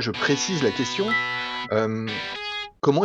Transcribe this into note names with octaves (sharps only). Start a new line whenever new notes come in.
B2 B3
E6 B6
G3 B3
G#4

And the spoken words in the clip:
je précise la question. comment